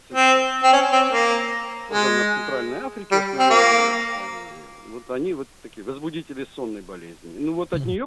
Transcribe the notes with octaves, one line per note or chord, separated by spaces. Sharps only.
C4
C4
C#4
C4
A#3
G#3
G3
C4
A#3